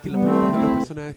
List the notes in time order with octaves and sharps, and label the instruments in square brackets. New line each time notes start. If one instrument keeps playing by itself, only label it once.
[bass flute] G3 [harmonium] B3
[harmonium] A3 C4
[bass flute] A3 [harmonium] C4 E4